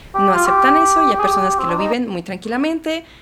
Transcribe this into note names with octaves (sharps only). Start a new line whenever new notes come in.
G4
F4
G4
G4
G#4
G4
C4
D4
D#4